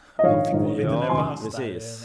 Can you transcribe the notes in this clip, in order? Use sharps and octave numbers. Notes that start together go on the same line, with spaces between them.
D#5
A#1 G#2 D#3 C#5 F5
A#1 G#2 D#3
F1 D#2 C#3
F1 D#2 C#3 G#5 C6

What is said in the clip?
man fick vara lite Ja, nervös precis.